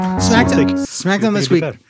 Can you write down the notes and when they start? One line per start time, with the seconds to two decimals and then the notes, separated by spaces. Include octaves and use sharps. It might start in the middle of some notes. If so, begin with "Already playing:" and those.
Already playing: F#3
0.17 F#2
0.46 C#4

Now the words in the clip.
SmackDown, see SmackDown this week.